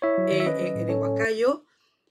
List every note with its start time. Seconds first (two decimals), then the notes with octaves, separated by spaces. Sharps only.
0.02 E4 C#5 E5
0.18 F#3
0.31 D#3
0.40 E5
0.46 C#4 B4 D#5
0.61 F#3
0.75 A2
0.89 C#4 A4 C#5
1.04 C#4